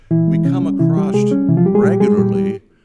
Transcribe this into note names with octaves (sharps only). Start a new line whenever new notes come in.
A#2 E3 E4
G#3
C3 C#4
G3
C3 E3 E4
G3 G4
C3 G#3 G#4
G3 C#4
C3 E3 E4
F3 F4
G3 G4
G#3 G#4
A#2 G3 G4
G3 G#3 G#4
A#2 G3 G4
G3